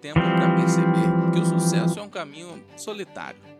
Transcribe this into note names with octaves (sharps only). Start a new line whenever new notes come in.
E3 F3 G3 C4